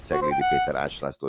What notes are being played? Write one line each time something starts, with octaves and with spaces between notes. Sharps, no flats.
F#4
C5
G5
F#5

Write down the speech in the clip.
Ceglédi Péter Áslászló